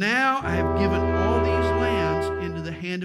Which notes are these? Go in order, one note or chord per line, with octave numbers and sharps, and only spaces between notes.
E2 E4 G4